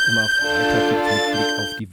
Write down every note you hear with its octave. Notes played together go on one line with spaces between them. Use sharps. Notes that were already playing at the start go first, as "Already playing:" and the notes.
Already playing: G6
D4 F4 A4
A6
G6